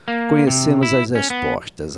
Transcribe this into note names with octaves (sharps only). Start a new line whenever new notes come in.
A#3
C3
E4
C#4
B3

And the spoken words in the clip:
conhecemos as respostas.